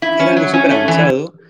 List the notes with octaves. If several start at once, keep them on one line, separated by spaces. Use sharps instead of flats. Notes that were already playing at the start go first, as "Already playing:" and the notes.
E4
C#4
F#3
C#4
A3
E3